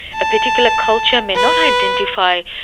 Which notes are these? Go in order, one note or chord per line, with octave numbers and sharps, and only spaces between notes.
A5
B4